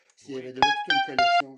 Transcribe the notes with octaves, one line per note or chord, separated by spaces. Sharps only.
G#5
G5
F5